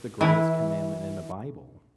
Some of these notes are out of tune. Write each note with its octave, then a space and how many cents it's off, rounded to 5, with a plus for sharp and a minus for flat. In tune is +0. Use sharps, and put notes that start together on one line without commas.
E3 -25 E4 +0